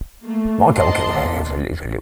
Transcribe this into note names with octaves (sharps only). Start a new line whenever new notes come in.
A3 A#3
C5 D5 D#5 A5 A#5 C6
B2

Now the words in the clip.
Bon, OK, OK, je l'ai, je l'ai.